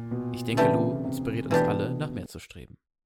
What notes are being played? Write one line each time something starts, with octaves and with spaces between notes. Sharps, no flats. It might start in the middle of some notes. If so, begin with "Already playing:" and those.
Already playing: A#2
B2
C#3
C3 E3 A3 D4 G4
C3
B2 E3 A3 D4 G4